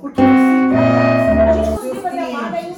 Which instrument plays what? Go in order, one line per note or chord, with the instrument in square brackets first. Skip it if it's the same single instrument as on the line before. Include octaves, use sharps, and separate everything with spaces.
[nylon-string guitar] C4 [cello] F#4
[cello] A#2 D#5 [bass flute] E5
[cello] D2